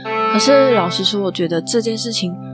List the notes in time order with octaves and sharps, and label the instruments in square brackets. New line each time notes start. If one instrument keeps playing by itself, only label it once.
[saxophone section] A3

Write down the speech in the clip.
可是老实说，我觉得这件事情